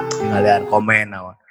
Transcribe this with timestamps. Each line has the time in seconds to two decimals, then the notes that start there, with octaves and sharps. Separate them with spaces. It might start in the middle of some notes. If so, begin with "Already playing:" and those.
Already playing: C3 E3 A4
0.20 G4
0.34 B2 G#4